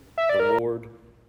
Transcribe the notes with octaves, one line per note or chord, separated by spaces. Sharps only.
E5
D5
A#4